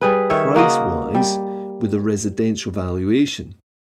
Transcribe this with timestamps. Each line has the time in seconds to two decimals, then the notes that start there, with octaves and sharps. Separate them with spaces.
0.01 G3 G#4 B4
0.30 D#3 C#5 E5
0.55 C#3 A#3 F#4 D#5
1.15 G3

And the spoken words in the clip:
price wise with a residential valuation